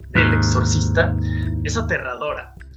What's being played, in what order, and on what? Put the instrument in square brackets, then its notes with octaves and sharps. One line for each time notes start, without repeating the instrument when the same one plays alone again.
[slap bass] D#2 G#2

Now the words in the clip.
del exorcista es aterradora.